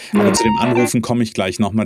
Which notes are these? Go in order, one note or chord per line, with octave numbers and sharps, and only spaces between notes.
A3 D#4 F4 A#4
A#5
A3 D5 E5 A5
D4 G5 A5